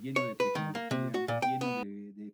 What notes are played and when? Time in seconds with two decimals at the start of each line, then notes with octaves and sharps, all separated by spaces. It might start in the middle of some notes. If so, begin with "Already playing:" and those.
0.16 C#5
0.40 B4
0.55 D#3
0.75 A#3
0.91 C3
1.14 F#4
1.28 A#2
1.42 G5
1.61 B3